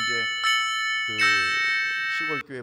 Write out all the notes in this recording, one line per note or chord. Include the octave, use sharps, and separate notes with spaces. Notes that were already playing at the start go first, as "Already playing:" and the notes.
Already playing: E6 A6 C#7 F#7
E6 A6 C#7 F#7
E6 G6 A#6 C#7 E7